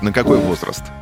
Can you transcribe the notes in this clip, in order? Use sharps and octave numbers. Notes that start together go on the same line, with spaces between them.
F#2 D3 A3 D4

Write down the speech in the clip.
На какой возраст?